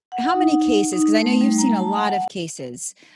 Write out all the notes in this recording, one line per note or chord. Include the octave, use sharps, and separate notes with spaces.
F#5
D#4
D#4
A3
G3
A#5
A5
F#5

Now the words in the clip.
how many cases? Because I know you've seen a lot of cases.